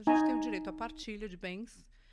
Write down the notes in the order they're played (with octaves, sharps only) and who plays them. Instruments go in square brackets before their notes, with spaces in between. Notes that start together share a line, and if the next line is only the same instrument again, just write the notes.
[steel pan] D#4 G#5 A#5